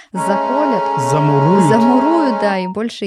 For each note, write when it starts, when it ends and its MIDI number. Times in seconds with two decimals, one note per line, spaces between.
0.16 2.51 56
0.16 2.51 57
0.16 2.51 61
0.16 2.69 82